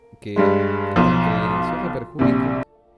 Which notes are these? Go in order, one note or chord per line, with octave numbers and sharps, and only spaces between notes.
G2 G3 G#3
B1 F3
A#1 C3